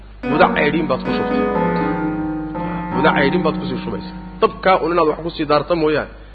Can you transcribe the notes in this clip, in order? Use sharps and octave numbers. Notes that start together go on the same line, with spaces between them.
B3
F#3 A#3
G#3 B3
G#3 B3
F3
D#3
F3
D#3 F#3